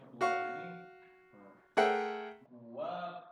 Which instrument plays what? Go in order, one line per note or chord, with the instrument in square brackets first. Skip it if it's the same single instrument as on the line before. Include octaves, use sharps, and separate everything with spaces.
[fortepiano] F#4 F5 C#6
A3 G#4 A#4 E5 F#5 G5